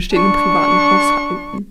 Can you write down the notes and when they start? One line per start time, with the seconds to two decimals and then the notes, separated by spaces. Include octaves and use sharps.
0.12 D4 C#6